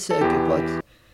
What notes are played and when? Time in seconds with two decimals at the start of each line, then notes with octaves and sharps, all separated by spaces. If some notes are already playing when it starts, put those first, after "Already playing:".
0.11 A4
0.21 E2 E3 G4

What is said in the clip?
säker på att,